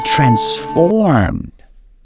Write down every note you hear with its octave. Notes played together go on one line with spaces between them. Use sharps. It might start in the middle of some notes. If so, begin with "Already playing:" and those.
Already playing: D3 A3 A4
D3 A3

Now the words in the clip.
transformed